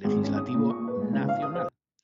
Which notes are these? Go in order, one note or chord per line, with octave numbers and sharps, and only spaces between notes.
G#1
C#4
D#6
A#2
C#6
B4
G#2
C#3
F5
D#6
C5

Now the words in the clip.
legislativo nacional.